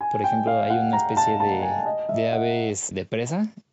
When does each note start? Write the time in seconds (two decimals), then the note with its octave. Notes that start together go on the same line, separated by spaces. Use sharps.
0.01 G#5
0.24 G5
0.47 F5
0.70 F#5
0.93 A#5
1.17 A5
1.40 A5
1.62 G#5
1.86 D#5
2.09 E5
2.32 F#5